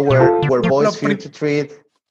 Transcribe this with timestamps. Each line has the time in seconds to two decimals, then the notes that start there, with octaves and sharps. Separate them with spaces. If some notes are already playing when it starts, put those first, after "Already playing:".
0.10 B2
0.20 C3 F4 A4
0.42 D3
0.63 F3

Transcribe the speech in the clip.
Where, Where No, Boys Fear to Treat.